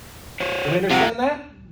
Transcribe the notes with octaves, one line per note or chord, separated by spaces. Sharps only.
F#4 C5 C#5
C3 G#3 D#4 F4 F#5 G5